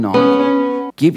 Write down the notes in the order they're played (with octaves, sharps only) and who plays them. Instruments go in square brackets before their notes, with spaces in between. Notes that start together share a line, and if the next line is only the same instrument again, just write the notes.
[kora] B3 [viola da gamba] C#4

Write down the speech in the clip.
night. Give